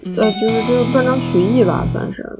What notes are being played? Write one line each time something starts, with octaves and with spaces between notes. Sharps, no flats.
F#5
B2 E3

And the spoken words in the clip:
呃，就是这个断章取义吧，算是。